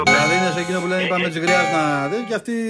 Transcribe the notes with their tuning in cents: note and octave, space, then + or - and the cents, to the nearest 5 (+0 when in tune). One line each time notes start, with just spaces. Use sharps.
G#4 +20 C5 +0 F#5 +0
G4 +0 C#5 +0